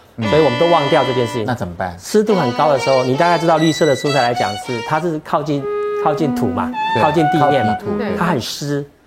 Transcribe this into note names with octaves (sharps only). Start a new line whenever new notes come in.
D4 B5
B3
A#4
A4
B6
E5
F#5
A#4
G#4
B3
A5
F#5
G#3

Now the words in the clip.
嗯、所以我们都忘掉这件事情。那怎么办？湿度很高的时候，你大概知道绿色的蔬菜来讲是它是靠近靠近土嘛，靠近地面嘛，土它很湿，